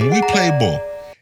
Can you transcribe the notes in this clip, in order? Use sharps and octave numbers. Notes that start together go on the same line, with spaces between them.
G#4
F#5
A#5
D5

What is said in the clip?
When we play ball,